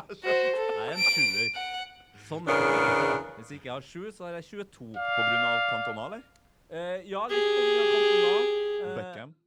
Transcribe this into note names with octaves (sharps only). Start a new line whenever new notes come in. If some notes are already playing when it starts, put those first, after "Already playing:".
F#4 C5
A4
D7
F#5
E2 C#3 B3 D4 A#4
D5 F5
G4 G#4